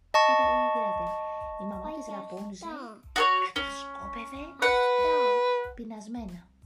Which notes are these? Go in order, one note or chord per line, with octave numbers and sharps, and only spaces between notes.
D#5 A5 C#6
F#4 A4 C#5
C#4
B4 F#5